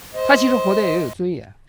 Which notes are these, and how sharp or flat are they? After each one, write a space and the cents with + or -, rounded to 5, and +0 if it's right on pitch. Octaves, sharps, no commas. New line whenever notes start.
C5 +0 D#5 +25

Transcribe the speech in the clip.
他其实活得也有尊严。